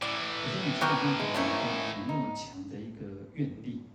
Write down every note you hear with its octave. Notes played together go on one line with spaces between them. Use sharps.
A2 E3 D5
B3 F#4 G4 A#4
G#3
F3 A3 A#3 C#4 D#4 E4
D#4